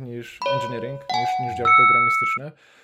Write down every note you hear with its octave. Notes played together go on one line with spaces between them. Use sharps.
C#5 B5
F#5 G#5
E6 C#7